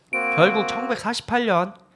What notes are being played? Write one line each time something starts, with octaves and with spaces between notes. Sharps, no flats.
A#3 C4 F#4 D7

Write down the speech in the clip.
결국 1948년